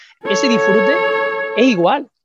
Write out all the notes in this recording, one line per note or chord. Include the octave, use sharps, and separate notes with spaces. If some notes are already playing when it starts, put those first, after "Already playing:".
A4 C#5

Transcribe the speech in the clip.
ese disfrute es igual,